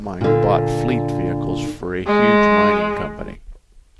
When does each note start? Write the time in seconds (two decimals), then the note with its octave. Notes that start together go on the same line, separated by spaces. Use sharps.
0.21 A#2 D3
2.07 G#3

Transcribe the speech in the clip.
mine bought fleet vehicles for a huge mining company.